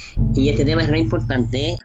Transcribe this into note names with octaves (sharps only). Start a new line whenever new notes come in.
G1 A#2 C#3 A3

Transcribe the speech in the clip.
y este tema es re importante.